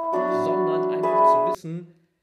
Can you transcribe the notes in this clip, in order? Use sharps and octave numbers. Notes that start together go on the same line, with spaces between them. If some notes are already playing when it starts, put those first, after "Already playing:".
Already playing: E4
F#3 B3 D4 F#4
D4 G#4 B4 E5